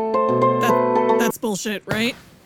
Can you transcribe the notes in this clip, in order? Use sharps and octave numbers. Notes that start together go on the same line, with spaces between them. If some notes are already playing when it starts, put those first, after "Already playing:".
Already playing: A3 A4
C5
B2
C5
A3 B4
A4
A3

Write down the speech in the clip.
that's bullshit, right?